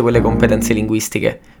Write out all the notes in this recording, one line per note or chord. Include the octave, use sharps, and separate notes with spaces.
A#1 A#2 G#3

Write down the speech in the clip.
quelle competenze linguistiche.